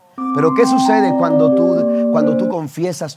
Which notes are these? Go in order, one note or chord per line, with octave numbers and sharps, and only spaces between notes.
C4 D6
C4 C6
C4 G5
C4 A#5
F4 D5
C4 D5
G4
A#3
A#3
D4 C5